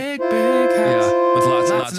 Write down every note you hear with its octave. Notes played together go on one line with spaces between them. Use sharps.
E4 F4 C5